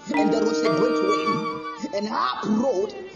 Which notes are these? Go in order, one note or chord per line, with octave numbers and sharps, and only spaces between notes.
D4 D#4 A#4 G5
E5 D6